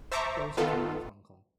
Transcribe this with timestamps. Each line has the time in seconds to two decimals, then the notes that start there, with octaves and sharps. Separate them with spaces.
0.12 C5 E5 A5 A#5 C#6 D6
0.57 D#3 B3 F4 A4